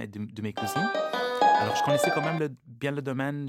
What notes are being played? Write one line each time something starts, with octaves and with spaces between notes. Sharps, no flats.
G4
G4
D#5
B3
G#5
B3
G#5
D5
G5
F4